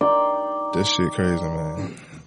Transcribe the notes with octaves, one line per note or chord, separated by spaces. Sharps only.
D#4 D5 G5 C6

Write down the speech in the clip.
That shit crazy, man.